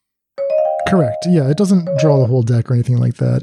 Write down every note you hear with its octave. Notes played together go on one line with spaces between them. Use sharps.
C#5
D#5
F5
G5
F5
D#5
C#5
D#5
C#5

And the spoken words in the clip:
Correct. Yeah, it doesn't draw the whole deck or anything like that.